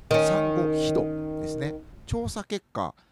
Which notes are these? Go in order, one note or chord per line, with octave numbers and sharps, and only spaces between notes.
D#3 C#4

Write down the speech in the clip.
サンゴ緯度ですね調査結果